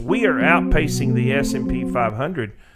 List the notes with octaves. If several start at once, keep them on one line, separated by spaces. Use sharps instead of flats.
C4
F#3
B2
A3
C4
F#3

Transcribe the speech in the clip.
We are outpacing the S&P 500